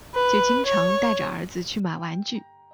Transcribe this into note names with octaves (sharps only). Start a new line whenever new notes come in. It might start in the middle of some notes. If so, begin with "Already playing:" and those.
B4
C#5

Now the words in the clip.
就经常带着儿子去买玩具，